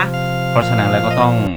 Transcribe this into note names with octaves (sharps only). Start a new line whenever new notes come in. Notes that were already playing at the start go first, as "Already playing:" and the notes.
Already playing: C3 F3
F5
A#2 F3 F5
D#5